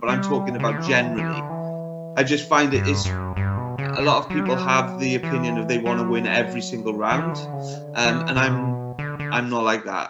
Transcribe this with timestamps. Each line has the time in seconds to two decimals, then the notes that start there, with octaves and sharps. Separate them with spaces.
0.08 G3
0.50 B2
0.59 C#3
0.68 D3
0.78 E3
0.87 F#3
1.02 E3
1.18 E3
1.33 D3
1.49 E3
2.74 G2
3.05 F#2
3.37 G2
3.57 B2
3.78 C#3
3.99 C#3
4.30 F#3
4.40 G3
4.46 F#3
5.23 E3
5.86 F#3
7.11 E3
7.32 D3
7.53 C#3
7.74 D3
8.05 E3
8.36 B2
8.99 D3
9.19 D3